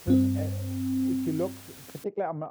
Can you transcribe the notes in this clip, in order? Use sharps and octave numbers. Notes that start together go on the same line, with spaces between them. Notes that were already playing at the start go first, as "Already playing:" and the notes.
G2 C4